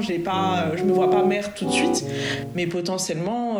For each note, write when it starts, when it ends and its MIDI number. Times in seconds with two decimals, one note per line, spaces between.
0.31 0.69 43
0.31 0.69 53
0.76 1.33 50
0.76 1.33 54
0.76 1.33 66
1.63 1.98 44
1.63 1.98 54
1.63 1.98 59
1.63 1.98 61
1.63 1.98 67
2.00 2.55 46
2.00 2.55 49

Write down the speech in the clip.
j'ai pas, je me vois pas mère tout de suite, mais potentiellement,